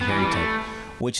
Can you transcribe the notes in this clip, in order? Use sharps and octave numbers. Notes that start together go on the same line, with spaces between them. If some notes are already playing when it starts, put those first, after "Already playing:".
B3
E3
G3
E3
A3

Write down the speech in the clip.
Harry type, which